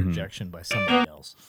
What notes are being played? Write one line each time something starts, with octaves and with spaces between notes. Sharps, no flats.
D5
A#3 B3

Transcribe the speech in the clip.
interjection by somebody else.